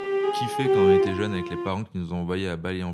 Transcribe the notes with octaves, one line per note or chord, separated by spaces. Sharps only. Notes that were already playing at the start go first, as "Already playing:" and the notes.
Already playing: G4
G#4
G4
F4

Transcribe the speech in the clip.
kiffé quand on était jeunes avec les parents qui nous ont envoyés à Bali en